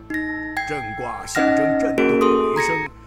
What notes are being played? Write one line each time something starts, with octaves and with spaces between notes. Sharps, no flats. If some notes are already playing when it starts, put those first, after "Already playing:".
D#4 A#6
G5 G#6 C7
C#4 D#4 D#5 F#5 F6 A#6
A#3 C#4 F#4 G#4 A#4 D7
G#4 A4 C6 D#6
A#5 G#6 A#6 C#7